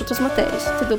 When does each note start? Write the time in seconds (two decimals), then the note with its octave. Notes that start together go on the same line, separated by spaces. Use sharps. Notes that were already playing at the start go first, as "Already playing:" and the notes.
Already playing: C#5
0.10 F#5
0.29 D4 F#5
0.40 E4
0.47 F#4
0.52 D4
0.66 D4 F#4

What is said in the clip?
outras matérias, entendeu?